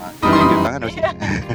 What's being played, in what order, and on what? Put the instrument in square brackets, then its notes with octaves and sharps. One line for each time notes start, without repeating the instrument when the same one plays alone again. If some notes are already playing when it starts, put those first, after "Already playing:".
[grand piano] F#2 E3 G3 D#4 B5 D#6
C6
B5 D#6